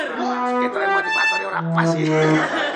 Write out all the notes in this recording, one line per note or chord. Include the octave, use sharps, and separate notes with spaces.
B3
G4
A5
E3
D#3